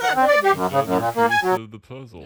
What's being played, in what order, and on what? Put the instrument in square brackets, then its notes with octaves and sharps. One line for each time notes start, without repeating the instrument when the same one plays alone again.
[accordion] F#5
C4
D5
G4
F#2
C#3
F#2
A#2
A#3
G#5
F#3